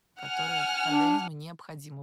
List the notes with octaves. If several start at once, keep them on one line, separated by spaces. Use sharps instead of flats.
F#5 G#5 F6
D4